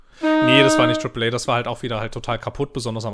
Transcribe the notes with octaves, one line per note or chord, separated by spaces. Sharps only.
D#4